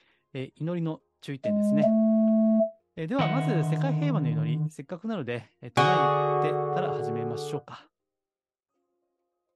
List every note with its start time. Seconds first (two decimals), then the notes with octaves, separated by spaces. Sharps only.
1.46 G#3
1.83 A3
3.19 D3 D#3 B4 D#5 E5 F#5
5.77 D3 F#4 G#4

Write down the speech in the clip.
えー祈りの注意点ですね。えーでは、まず世界平和の祈り、せっかくなので、えー唱えてから始めましょうか。